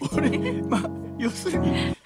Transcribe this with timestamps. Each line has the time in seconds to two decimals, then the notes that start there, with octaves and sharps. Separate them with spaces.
0.12 F#2 C#3 E3 G#3
1.53 E2 B2 F#3 C#4 F#4